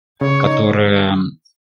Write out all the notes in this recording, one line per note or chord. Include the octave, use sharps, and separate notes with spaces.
C#3 C#5
D#4
G#3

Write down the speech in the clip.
которая